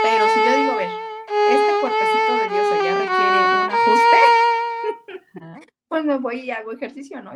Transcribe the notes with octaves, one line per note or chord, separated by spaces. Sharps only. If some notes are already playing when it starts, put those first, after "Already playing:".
Already playing: A4
G#4
A4
G#4
G4
F#4
A#4